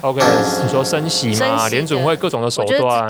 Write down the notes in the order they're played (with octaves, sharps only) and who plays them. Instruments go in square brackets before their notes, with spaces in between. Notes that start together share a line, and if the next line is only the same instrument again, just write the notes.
[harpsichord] F2 G#2 F#3 C#4 D4